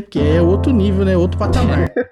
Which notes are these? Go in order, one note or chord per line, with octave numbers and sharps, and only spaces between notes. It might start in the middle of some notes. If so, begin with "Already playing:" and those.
F2 D3 A3 C4
F2 E3 B3 F4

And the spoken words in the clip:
Porque é outro nível, né? Outro patamar.